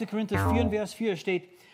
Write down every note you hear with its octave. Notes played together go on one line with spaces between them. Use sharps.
G2
F2